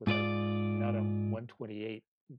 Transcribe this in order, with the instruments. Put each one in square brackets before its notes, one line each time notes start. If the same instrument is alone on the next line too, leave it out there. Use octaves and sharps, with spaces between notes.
[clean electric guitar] G#2 F4 B4 D5